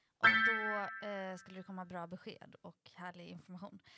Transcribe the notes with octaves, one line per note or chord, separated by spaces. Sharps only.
E6 G6 A6 B6 C#7